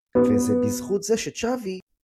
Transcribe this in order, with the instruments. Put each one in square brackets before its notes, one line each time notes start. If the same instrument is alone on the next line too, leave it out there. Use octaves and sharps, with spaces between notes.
[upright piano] B3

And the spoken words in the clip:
וזה בזכות זה שצ'אבי